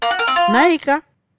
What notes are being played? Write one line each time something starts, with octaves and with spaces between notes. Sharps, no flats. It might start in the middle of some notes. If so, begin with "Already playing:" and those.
A#3
F#4
A#4
C4
F4